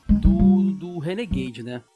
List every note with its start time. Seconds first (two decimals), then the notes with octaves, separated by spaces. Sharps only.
0.09 G#3
0.25 G3
0.39 G3
1.31 F#3